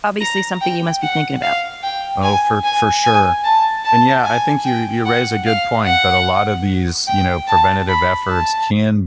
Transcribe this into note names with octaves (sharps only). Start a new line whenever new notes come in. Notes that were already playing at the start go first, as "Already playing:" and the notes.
A#5
G5
F#5
F5
G5
G#5
G#5
G#5
A5
A5
G#5
G5
F#5
F5
F#5
G5
A5
B5
A5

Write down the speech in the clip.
obviously something you must be thinking about. Oh, for, for sure. And yeah, I think you, you raise a good point that a lot of these, you know, preventative efforts can